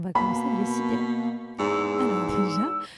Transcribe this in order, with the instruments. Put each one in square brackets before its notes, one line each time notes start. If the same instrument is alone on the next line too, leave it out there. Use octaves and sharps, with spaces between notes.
[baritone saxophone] B2 [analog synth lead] A#3 [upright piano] B5
[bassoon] E2 [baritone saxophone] G#2 [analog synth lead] E6